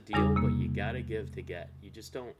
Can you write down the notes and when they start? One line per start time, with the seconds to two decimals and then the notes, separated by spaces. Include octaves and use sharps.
0.13 E2 C#3 G3 D#4 G#4 D6
0.36 C3 A#3